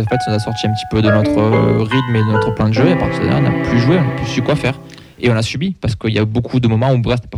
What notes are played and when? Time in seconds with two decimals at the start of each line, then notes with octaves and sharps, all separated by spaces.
0.07 F#5 G#5
1.04 D#4 E4 D5 D#5 F6 G#6
1.22 D3 D4
1.52 G3 G#3 G#4 B4 C#5 C7
1.91 A5 B5 C6 F#6 G6 A#6
2.32 A1 G2 A4 B4 F6 F#6
2.76 C3 E3 C4 C#4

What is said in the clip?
en fait, ça nous a sorti un petit peu de notre euh, rythme et de notre plan de jeu. Et à partir de là, on n'a plus joué, on n'a plus su quoi faire. Et on a subi, parce qu'il y a beaucoup de moments où Brest n'a pas